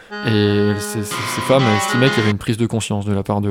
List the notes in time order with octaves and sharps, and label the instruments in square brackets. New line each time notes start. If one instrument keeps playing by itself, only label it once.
[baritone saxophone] G#3
[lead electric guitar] B2 F3
[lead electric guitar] F#3 [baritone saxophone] G3
[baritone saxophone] G#3
[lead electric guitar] D#3 F4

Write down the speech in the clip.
Et ces, femmes estimaient qu'il y avait une prise de conscience de la part de